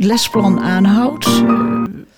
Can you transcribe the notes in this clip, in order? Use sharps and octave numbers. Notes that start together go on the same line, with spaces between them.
A#5
A#2 G3 A#3 C6
A#2 G3 A#3 D6
D#6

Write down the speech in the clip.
lesplan aanhoudt?